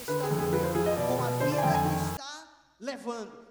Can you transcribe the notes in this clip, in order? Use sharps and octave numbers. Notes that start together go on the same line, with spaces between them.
D3 B4
G#4
F2
G#4
F3 B4
C5
F3 G#4
D#5
B2 D5
B2
D3 C5
D5
G#5
F2 G5
G#5
D#3